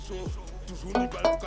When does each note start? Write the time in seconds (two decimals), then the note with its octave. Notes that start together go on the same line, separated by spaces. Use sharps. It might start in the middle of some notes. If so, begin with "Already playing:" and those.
0.95 B3
1.25 E4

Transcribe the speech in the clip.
show Toujou ni bal pou